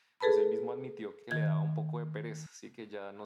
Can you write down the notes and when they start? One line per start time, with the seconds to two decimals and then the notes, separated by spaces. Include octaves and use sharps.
0.20 G#4 A4 B4 A5 B5
1.31 D#3 G#6